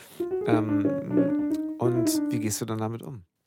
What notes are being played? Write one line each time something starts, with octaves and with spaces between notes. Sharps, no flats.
F4
F#4
G#4
D#4
D4
C#4
D4
C#4
D4
D4
D#4
F4
E4
D#4
D4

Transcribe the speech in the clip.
Ähm, und wie gehst du dann damit um?